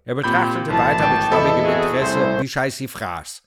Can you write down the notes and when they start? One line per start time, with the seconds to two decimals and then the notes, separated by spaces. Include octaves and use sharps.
0.23 A#2 C4 G4 B5 G6
0.70 B1 A2 E3 A5
0.99 G#1 G5
1.32 E2 A4 D#5 E5 B5
1.64 C4 F#4 G#4
2.00 C2 A3 C#4 C5